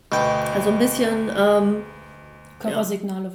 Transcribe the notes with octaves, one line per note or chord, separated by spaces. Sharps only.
D2 B2 G5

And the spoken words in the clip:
Also ein bisschen ähm, Körpersignale ja.